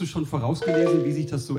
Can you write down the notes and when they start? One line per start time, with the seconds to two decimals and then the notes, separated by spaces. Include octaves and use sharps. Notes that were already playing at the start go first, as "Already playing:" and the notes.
0.62 A#4
0.68 E5
0.74 A#4
0.80 C5
0.86 F4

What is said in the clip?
du schon vorausgelesen, wie sich das so